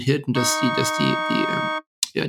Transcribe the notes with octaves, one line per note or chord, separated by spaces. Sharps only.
D#4 C#6